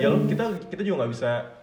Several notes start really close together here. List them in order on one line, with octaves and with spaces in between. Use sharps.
A3 G#3 D3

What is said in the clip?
ya lo kita kita juga nggak bisa